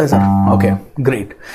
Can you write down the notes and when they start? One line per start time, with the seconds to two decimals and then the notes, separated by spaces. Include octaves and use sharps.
0.12 G2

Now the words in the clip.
है, सर। ओके ग्रेट